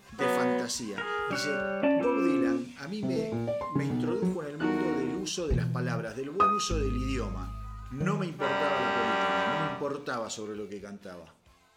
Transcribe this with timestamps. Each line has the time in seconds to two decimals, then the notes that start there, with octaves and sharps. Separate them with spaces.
0.19 F#3 B3
0.98 G#4 A#4
1.31 G3 C#5 F#6
1.83 C#4 D5 A5
1.99 C#4 F4 A4 C5 D6
3.03 C3
3.15 A3
3.32 A#2
3.47 D5
3.61 C6
3.75 C#3
3.90 B1
4.07 A#4
4.22 F#3
4.60 E2 D#4 F#4 A4 A#4 F#6
5.50 B2 E3
6.40 D#6
6.71 G#1
8.00 D#3 F#3
8.39 F#2 G3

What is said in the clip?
de fantasía. Dice, Bob Dylan a mí me, me introdujo en el mundo del uso de las palabras, del buen uso del idioma. No me importaba la política, no me importaba sobre lo que cantaba